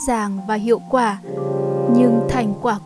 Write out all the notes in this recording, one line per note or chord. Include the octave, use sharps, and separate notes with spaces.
C#3 F3 G3 G4